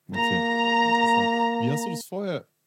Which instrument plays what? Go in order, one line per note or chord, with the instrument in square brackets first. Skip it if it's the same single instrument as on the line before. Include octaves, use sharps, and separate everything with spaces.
[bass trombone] A#3 [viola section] A#5